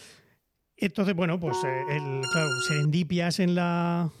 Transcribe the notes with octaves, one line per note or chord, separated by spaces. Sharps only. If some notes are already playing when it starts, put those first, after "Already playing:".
F#4 A#5
F6